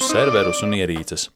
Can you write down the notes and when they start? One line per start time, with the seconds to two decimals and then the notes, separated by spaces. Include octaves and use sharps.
0.01 C4
0.09 D#4
0.18 D5